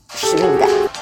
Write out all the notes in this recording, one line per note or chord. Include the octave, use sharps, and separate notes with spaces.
G4 A4
F#4 G#4
G4
F#4 G#4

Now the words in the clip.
使命感。